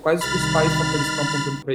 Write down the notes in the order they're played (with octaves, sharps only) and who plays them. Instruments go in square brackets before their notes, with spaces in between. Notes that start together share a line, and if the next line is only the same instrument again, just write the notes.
[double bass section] C2 D#3 [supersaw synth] B5 F6 A6